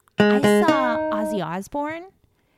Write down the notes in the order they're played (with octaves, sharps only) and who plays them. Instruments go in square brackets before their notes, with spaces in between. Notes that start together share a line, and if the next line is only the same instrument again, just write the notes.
[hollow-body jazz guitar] G#3
G#3
D#4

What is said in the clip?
I saw Ozzy Osbourne.